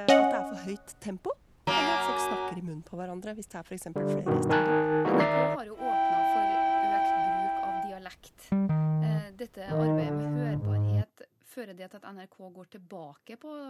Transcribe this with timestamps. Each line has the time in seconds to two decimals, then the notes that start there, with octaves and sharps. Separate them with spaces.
0.08 C#4 D#5 F#5
1.67 F#2 F#3 A#3
3.96 D3 G3
4.26 G2 B2 D#3 F#4
4.50 D#3 A#4 G#5 A5 F#6
5.05 E3 G3 G#3 A#3 D#4 F#4
5.20 D#3 D5 E5 A#5 C7
5.78 E4 G5
8.52 G3
8.69 D#3
9.69 D#3
10.07 D3
10.62 G#2